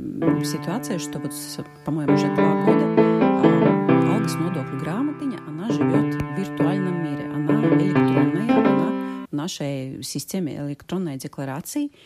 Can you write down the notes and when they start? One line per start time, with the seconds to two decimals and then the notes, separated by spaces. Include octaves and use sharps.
0.22 E3
0.27 D3
2.08 D3 G3
2.38 D3 G3
2.67 E3 A3
2.97 E3 A3
3.21 G3 C4
3.43 E3 A3
3.61 A3
3.65 D3 G3
3.89 C3 E3
5.70 D3
5.81 C3
5.94 D3
6.60 D3
7.49 D3
7.63 E3
7.72 D3
7.95 C3
8.17 D3
8.49 C4
8.57 A3
8.65 G3 C4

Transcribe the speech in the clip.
ситуация, что вот, по-моему, уже два года а, Алгас нодokļu грамотыня, она живет в виртуальном мире. Она электронная, она в нашей системе электронной декларации,